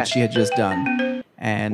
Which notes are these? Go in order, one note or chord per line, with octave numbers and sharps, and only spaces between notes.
E5
B4
G5
C#4
B3
C5